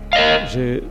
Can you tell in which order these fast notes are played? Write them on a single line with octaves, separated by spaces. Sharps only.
F5 D#5 A#4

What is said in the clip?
je,